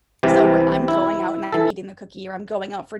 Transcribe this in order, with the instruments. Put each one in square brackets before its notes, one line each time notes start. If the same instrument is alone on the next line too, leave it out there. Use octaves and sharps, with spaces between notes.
[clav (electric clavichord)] C2 C3 E3 G4
E4
E3 A4